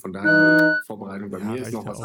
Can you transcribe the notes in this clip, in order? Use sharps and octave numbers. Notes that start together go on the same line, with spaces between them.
E3 D#4 F#6